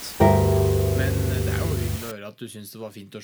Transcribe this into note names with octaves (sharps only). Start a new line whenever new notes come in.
D2 G2 G4 A#4 E5